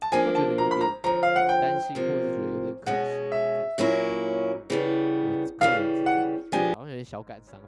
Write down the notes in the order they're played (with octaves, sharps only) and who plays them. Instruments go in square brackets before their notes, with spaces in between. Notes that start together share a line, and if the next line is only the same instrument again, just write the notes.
[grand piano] A5
[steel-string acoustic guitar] F3 A#3 D4 [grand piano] G#5
[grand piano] A5
A#5
B5
A#5
[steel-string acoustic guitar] D#2 D3 F3 [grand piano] A#5
[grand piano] F5
F#5
G5
[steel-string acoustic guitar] C3 F3 A#3
[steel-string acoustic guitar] B2 G#3 C#4 [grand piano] F#5
[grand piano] E5
[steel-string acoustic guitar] A#2 F#3 A#3 C#4 E4
C#3 E3 G3 B3
[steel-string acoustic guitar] C#3 E3 G3 [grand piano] F5
[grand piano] F#5
[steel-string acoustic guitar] F3 G#3 B3 D4 G4 [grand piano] G#5